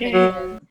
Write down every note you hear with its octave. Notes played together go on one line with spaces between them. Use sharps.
F#3